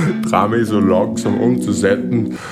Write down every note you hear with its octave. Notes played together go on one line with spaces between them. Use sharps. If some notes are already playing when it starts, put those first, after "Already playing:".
Already playing: C#3
A3
F3
C#4
C#3
A3
F3
C#4
A#2
B3
F#3
D#4
A#2
B3
F#3
D#4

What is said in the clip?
dra mich so langsam um zur Seite